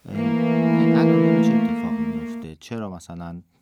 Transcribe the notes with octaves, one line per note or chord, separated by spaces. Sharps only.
E3 A3 A#3